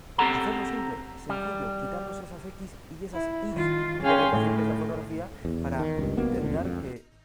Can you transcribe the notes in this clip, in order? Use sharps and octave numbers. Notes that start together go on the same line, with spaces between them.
C4 G4 A4 F#5 A#5
G3
E4
D#3 F4
C#4 G#4 F5 G5 C6
A2
E2
D#3
C#2 G2
B1 B2 A#3 B3
D#1 C#2 A2 D3
F2